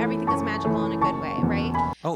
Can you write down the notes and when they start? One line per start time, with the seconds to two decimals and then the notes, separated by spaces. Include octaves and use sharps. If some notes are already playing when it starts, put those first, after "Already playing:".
Already playing: F#2 E3 A3
0.27 F#2 A5 C#6
0.65 E3 A3
1.01 F#1 A5 C#6
1.38 E2 B2
1.74 G#5 B5